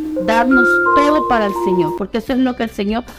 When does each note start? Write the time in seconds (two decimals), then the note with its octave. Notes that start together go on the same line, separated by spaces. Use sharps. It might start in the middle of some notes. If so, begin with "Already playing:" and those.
Already playing: D#4
0.16 C5
0.51 F4 F6
0.86 A#4 C6
1.20 A#4
1.55 F4 A#5
1.73 A#5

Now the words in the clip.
darnos todo para el Señor, porque eso es lo que el Señor